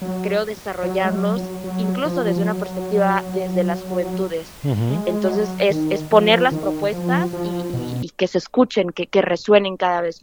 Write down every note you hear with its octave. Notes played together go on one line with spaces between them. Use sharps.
F#3
F#3
G#3
F#3
F#3
F#3
F3
F3
F#3
G#3
G#3
F#3
D#3
F3
D#3
F3
F3
B2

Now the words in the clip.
creo, desarrollarlos incluso desde una perspectiva desde las juventudes. Entonces es, es, poner las propuestas y, que se escuchen, que, que, resuenen cada vez